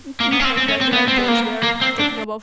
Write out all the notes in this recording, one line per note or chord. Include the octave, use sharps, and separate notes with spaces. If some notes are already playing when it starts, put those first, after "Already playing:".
A#3
B3
C#4
C4
C4
C#4
C4
B3
C4
B3
A#3
A#3
C4
D4